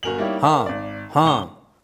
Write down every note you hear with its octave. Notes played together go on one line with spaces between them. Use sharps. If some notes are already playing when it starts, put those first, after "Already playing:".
G1 F#4 A#4 G#5 F7 F#7
G3 A#3 D#4 E4 G4 C#5
A#4 E5
G#1 D5
C#2 C#6 D#6 G7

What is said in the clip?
हाँ हाँ